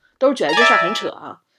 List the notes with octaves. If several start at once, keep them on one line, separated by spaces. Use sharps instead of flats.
D5 E5 G#5 A#5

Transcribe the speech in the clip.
都是觉得这事儿很扯啊，